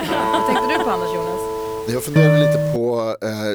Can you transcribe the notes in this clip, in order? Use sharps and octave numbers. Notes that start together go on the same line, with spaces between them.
A2
D#3 D5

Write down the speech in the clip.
Ja. Vad tänkte du på annars Jonas? Jag funderade lite på eh,